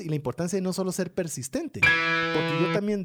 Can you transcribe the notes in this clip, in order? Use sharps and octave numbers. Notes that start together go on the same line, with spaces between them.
E3 G#6 D7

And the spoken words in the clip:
y la importancia de no solo ser persistente, porque yo también